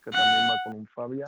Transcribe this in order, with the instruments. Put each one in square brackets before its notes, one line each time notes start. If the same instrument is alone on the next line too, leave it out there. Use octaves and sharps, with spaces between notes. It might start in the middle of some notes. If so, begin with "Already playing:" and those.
[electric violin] F#5